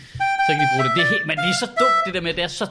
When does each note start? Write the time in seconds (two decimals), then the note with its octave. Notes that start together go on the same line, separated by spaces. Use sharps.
0.20 G5
0.39 G5
0.59 G5
0.79 E5
0.98 D5
1.38 F5
1.77 E5